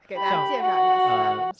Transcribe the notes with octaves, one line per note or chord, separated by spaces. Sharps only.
G4 B5
F#4 F#5